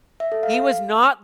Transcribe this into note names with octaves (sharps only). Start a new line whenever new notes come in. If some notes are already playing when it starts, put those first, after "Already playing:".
E5
A4
F5